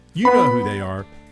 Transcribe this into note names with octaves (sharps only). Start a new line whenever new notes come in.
B3 B5